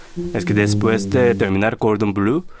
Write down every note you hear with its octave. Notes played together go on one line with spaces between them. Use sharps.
F3
G#2
G2
G2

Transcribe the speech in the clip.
Es que después de terminar Cordon Bleu,